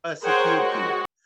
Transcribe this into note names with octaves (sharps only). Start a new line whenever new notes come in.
G#4 A#4 C5 C#5 F#5 G5
G#3 F#4